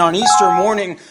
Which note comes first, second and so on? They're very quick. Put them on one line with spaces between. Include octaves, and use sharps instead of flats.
F#5 G#5 E6 C6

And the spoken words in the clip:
on Easter morning,